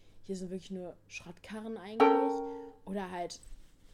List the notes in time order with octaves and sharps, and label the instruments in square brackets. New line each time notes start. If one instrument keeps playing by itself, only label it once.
[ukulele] C#4 A4 A#4 G5